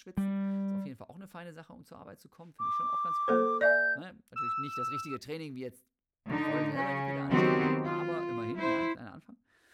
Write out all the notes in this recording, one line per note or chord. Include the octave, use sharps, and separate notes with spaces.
G3
D6
A#3 A4 C5
D5 E5 G#5 G6
E6
D3 D#4
C#3 C#4
D#3 F#3 B3 C4 F#4 G4
F4
E4 C5